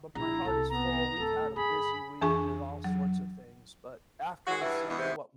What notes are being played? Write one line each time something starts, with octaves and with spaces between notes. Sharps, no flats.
A#1 E4 A#5
C2 A4
B3 A#5
D1 A4
F#2 G#4 B5
F2 E3 D4 G#4 G#5 C#6
F#3
G#3 F#4
G2 E3
E2 B2 G#3
G#2 C3